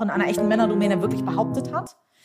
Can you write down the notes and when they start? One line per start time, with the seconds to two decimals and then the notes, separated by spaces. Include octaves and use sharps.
0.15 F3
0.38 G#3
0.61 F3
0.83 G#3
1.06 C3
1.28 E3
1.52 B2